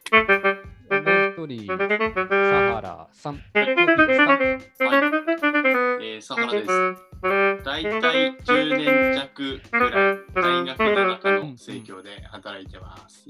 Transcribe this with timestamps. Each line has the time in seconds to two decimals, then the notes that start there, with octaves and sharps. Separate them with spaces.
0.13 A3
0.29 G3
0.44 G3
0.91 G3
1.06 G3
1.69 F#3
1.79 G3
1.90 G#3
2.00 A3
2.16 F#3
2.31 G3
3.56 G#3
3.67 C4
3.77 F4
3.87 E4
3.98 D#4
4.08 C4
4.18 D4
4.28 C#4
4.40 C4
4.80 C4
4.92 C#4
5.02 D4
5.12 D#4
5.27 E4
5.43 D4
5.54 D4
5.64 C4
5.74 B3
6.37 A#3
6.52 G#3
6.68 F#3
7.24 F#3
7.30 G3
7.84 G#3
7.92 A3
8.03 B3
8.13 C4
8.48 B3
8.55 C4
8.71 C4
8.86 C4
9.74 A#3
9.80 B3
9.95 G3
10.36 F#3
10.42 F3
10.79 A3
10.87 G#3
10.96 G3
11.04 F#3
11.25 G3